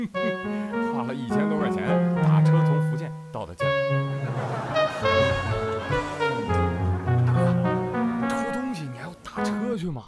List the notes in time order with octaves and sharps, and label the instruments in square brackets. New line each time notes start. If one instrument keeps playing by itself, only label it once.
[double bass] F#3 [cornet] C#5
[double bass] G#3
[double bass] A#3 [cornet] A#4
[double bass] G#3 [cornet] F#4
[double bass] F#3 [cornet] F#4
[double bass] F3 [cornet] G#4
[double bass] D#3 [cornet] A#4
[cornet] B4
[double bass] C#3 [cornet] C#5
[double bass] C#3
B2
[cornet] D#5
[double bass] F#2 [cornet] C#5
[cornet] B4
A#4
[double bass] F2 [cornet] G#4
[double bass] F#2
[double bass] B2 [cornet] F#4
[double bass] F3 [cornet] F#4
[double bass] F#3 [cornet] D#4
[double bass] A#3 [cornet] B3
[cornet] C#4
[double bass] G#3 [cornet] B3